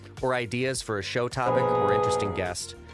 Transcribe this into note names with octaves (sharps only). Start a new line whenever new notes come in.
A#1 B2 G#4 B4 C5 B5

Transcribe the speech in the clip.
or ideas for a show topic or interesting guest,